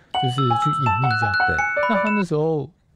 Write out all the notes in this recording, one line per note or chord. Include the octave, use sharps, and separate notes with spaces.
F#5 F#7
E6
G#5
E6
A5 E7
F#5
F#6
G#5
F#6
F#5
G#5 C#7
D5
B5
D5
E7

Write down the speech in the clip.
就是去隐匿这样。对，那他那时候